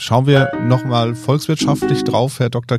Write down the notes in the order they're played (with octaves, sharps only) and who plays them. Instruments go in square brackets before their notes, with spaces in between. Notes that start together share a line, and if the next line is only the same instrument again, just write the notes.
[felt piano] C#5 F5 F#6
D#4
[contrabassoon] G#1
[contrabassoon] G#1 [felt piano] F#4